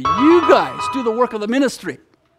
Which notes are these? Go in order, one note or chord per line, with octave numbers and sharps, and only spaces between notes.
C#6 E6
B5 D#6
A5 C#6
B5 D#6
B5 D#6